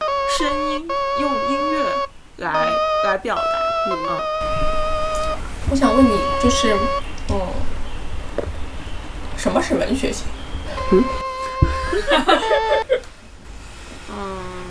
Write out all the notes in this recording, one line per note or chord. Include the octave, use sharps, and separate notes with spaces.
D#5
C#5
C5
C#5
C#5
D#5
E5
C5
C#5
D#5
C#5
C5
A4